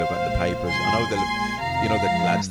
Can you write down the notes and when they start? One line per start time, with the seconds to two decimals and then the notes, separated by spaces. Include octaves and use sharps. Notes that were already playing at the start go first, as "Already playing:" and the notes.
Already playing: C5 F5
0.23 A#1 A#2 G#3
0.68 F2 C3 F3 G#3 G#5 C6
1.14 A#1 A#2 G#3 G#5 C6
1.60 F2 C3 D#3 F5 A#5
2.07 F2 F3 G#3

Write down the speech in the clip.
have got in the papers. I know they'll, have, you know, the lads Mm.